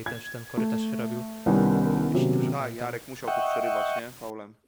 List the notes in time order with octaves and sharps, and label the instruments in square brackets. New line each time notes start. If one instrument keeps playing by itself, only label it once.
[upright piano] G#6
A3
[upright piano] C2 G3 [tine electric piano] D#3 B3 C#4
[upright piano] C3 F#3
[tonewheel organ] D#5 E5 F#5 G5 C#6